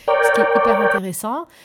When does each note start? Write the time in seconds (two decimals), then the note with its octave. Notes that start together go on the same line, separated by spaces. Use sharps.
0.08 A#4 C#5 D5 G5